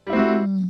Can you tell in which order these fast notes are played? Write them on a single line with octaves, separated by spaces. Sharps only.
G3 E4 C4 F#4 A3